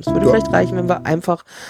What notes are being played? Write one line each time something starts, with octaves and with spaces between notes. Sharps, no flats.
C#2 E4
B2